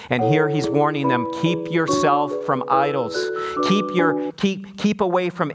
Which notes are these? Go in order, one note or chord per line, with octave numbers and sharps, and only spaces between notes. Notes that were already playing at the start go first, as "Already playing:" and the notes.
E4 A4 C#5 F#5
E4 G#4 D5
E4 B4 D5 B5
E4 G#4 B4 D5
D4 F#4 C#5 C#6
G#4 B4 D5
E4 G#4 B4 D5 E6
F#4 A4 D5 F#6
E6
D4 F#4 B4 D5 D6
D4 F#4 B4 D5 G#5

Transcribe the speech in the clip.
And here he's warning them keep yourself from idols, keep, your, keep, keep away from